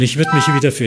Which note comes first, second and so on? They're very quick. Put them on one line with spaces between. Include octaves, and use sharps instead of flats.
G5 E6 B5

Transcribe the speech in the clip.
Ich würde mich wieder für